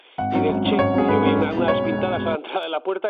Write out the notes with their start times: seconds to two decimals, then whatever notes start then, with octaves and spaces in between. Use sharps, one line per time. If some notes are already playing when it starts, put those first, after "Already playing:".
0.18 G#1 F#5
0.33 G#2 F#3 C#4
0.49 G#1
0.63 G#2 F#3 C#4
0.78 G#1 C#5
0.94 G#2 F#3 C#4 G#4
1.08 G#1 B4
1.23 G#2 F#3 C#4
1.38 B1
1.53 B2 G#3
1.68 B1 C#5
1.84 B2 G#3
1.98 B1
2.14 B2 G#3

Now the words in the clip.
y del Che, y yo vi una, unas pintadas a la entrada de la puerta,